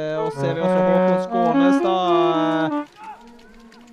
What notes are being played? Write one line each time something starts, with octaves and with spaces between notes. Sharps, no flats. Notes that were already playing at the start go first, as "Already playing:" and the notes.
A4
C#3
F#3
A#3
C#4
F4
F4
D#4
D4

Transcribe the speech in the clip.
og ser vi også Håkon Skånes da eh,